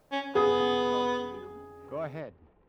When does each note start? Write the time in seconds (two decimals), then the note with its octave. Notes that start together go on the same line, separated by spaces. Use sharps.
0.12 C#4
0.35 B3 G#4